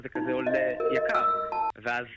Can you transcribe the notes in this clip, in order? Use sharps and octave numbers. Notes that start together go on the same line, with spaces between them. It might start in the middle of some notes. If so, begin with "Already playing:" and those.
D#4
D#5
A#4
D#5
E6
A5